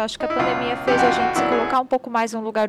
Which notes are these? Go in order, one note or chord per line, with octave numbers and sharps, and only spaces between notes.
D#4
E4
C#2 B2 F#3 F4
F2 C3 E3 G4
F#4
F4
F#4
A#2 F#3 B3 D4 E4
G#4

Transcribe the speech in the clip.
Eu acho que a pandemia fez a gente se colocar um pouco mais um lugar